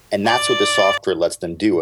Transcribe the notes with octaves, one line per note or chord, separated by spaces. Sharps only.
D5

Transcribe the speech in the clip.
And that's what the software lets them do.